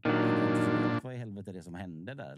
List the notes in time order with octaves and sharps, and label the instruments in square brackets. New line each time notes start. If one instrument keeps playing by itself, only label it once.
[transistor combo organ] A#2 D4 [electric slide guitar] D#3 F#3